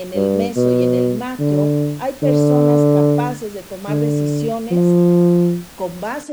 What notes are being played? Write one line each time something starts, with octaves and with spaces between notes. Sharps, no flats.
G2
B2
D3
D3
D3
F3